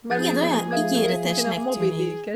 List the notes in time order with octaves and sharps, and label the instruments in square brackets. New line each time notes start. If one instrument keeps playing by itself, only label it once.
[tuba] F3 [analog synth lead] G#4 [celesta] G6 A6
[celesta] E5 F5 G#6
[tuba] E3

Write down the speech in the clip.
Bár Igen, olyan mondjuk ígéretesnek a tűnik.